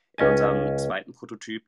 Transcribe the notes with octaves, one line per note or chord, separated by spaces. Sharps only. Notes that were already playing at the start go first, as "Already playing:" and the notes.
C#2 C#4 D#5 G#5